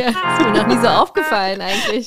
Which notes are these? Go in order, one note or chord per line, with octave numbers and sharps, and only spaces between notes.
F#4
C3 F3 A#3 D#4 F4 G#4
D#4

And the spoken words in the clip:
Ja, ist mir noch nie so aufgefallen eigentlich.